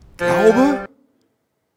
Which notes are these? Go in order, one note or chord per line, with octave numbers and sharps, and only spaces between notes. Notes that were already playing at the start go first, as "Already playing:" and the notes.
F3
G3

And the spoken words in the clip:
Glaube?